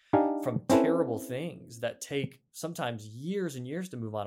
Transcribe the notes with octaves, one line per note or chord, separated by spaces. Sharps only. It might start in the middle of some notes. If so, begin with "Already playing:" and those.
D4 D#4 G4 F5 G#5
C4 C#4 E4 A4 B4